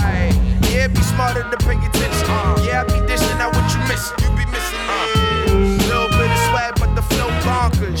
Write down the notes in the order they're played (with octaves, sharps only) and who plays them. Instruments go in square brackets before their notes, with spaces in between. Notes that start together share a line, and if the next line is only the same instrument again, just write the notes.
[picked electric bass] B1 F#2
[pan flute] G#4 [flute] D#5
[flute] D#4
[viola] A4
G3
D#5
A#4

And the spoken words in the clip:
Aye. Yeah, be smarter to pay attention. Uh. Yeah, I be dishing out what you missing. You be missing this. Little bit of swag, but the flow bonkers.